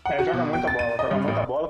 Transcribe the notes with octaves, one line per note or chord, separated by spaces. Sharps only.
F#5
F#4
B2
G5
A6
D#7
D#5
G2
A1